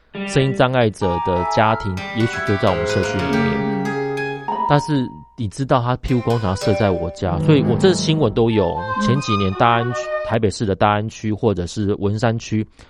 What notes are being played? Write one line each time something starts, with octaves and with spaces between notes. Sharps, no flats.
G3
G#5 A#5 D6
G4
E4 A4 E5
F6
G3
F#4
E4
G4
G#2
B4
A#3
C#3
G4
G#4
G#5
A#5 B5
C4
B4
G3
D#2 G#2 D#3 E3 F#3 G#3
A5
C5
D#6
F#4
D#5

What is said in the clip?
声音障碍者的家庭也许就在我们社区里面。但是你知道，他庇护工厂设在我家，所以我这新闻都有。前几年大安区、台北市的大安区或者是文山区